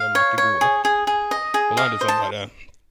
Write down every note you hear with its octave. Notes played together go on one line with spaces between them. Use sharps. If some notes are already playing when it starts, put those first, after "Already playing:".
Already playing: F5
C#5
C#5
G#4
G#4
G#4
D#5
G#4
D#5 F5
C5
A5